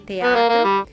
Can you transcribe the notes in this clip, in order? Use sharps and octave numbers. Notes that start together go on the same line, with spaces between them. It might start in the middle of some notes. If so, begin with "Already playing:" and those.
B3
A#3
A#3
G3